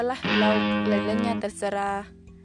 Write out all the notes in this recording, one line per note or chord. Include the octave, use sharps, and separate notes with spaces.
E2 G#2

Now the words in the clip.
lah lauk lain-lainnya terserah